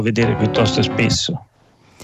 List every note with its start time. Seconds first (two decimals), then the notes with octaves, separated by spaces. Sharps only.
0.21 D2 B3 B4
0.39 D3 F#3
0.55 D2 C4 C5
0.72 D3 F#3
0.90 A2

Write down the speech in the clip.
vedere piuttosto spesso.